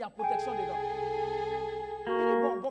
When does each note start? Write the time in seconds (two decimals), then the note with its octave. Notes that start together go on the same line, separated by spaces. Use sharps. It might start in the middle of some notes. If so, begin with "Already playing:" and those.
0.19 C2 G#4 A4 G5 G#5
2.07 A#3 F#4